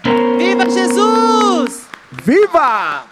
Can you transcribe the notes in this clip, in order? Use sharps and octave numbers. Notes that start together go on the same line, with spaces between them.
B3 C#4 A#4 C5